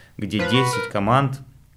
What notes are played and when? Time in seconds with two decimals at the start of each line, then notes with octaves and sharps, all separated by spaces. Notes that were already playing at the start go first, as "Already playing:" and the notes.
0.39 F3 B4
0.54 F#4
0.73 A#4